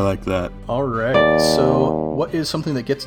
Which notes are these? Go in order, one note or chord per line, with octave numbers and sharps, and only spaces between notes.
D#2 D5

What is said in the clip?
like that. All right. So, what is something that gets